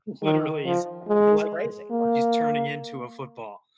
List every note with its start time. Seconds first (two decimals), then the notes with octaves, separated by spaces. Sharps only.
0.23 D#3
0.66 F3
1.08 G#3
1.91 A#3